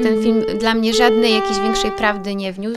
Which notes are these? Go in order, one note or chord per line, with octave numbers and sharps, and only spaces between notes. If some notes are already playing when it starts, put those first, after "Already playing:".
Already playing: A4
A4
G4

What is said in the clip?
Ten film dla mnie żadnej jakiejś większej prawdy nie wniósł.